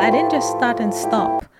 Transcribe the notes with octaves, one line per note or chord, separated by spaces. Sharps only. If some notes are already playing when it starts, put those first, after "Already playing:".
Already playing: A2 F3 A3 G4 B4
F4 A4
E4 G4
E4 G4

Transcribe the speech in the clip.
I didn't just start and stop.